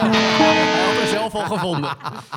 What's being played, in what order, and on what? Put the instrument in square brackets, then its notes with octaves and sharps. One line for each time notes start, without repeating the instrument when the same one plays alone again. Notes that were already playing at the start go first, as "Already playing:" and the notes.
[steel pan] A3
[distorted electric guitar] A4 D#5
[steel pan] D#4 G#5